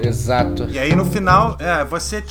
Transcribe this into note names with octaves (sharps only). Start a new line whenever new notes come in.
G#2 B2
G#1 F2 F3 D4
C#3 F3 F#3
D#2 C#3 E3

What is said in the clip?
Exato. E aí no final, é, você.